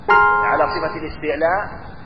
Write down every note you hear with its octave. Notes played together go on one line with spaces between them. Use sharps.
G#4 G#5 A#5 C6 F6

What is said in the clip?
على صفة الاستعلاء